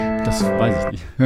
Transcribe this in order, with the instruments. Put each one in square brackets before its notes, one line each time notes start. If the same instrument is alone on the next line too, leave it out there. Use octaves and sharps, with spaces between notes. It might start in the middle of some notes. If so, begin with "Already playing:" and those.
Already playing: [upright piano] A2 [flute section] A4 E5 A5
[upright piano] G2 [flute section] G4 C5 E5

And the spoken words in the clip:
Das weiß ich nicht.